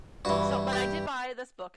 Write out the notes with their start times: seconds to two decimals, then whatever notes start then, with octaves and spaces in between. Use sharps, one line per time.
0.25 G2 E3 F#4
0.73 G4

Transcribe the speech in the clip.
so, but I did buy this book.